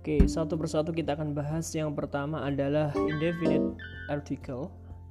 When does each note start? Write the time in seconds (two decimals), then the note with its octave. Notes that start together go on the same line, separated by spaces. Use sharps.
0.20 D4
2.95 D4 G4 D5 C#6
3.08 C#6 G6 A6 B6
3.45 G3 B3 E4 A#4 C#5 D#5
3.79 F#6 G6 A6